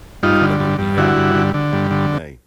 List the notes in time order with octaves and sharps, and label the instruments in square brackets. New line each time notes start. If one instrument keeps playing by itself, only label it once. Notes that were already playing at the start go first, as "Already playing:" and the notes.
[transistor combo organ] G2 D#4 F4
D3
G2
G2
D3 E4 F#4
G2
D3
D3
G2
D3